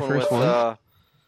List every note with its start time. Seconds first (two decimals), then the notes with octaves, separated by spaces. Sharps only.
0.23 D5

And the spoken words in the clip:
one first with one. uh,